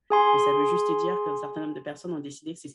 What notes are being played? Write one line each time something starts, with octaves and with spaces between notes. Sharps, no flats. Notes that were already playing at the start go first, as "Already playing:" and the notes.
G#4 G#5 C6